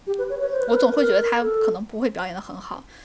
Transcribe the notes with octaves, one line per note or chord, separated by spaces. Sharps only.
G4
B4
C#5
C#5
C5
B4
A#4
B4
A#4
A4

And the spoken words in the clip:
我总会觉得他可能不会表演的很好，